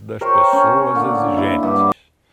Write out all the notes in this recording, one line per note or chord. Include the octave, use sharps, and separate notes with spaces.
A#4 C5 C#5 G5
C#4
D3 A#3
E4
G2 F#5 B5